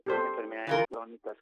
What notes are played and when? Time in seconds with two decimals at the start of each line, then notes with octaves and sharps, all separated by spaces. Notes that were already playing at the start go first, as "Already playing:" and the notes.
0.06 G4 A4 C5
0.67 E3 F4 A#4